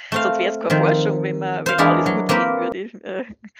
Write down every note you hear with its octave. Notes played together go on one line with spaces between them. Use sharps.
A3 C4 F5
D#3 F3 C4
C5 F5
E2 G#3 D4 E4 G#4 A#4
F#3
A#3 C4 G4 A#4 B4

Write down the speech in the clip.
Sonst wäre es keine Forschung, wenn man, wenn alles gut gehen würde, äh,